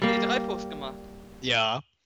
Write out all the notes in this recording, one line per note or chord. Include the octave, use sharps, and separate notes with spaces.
G3 A#3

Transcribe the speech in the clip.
einen E3-Post gemacht. Ja.